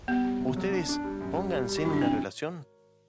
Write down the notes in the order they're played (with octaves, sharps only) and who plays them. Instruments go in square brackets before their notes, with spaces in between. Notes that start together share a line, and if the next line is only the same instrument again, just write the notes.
[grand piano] G3 [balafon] B3
[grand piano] G3
C3
F#3
D4
D4
G3
F#2
G3
G3
G3
[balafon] F#4
[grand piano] F#2 [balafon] E4
[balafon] D4
[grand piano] C3 [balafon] C4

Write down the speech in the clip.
ustedes pónganse en una relación,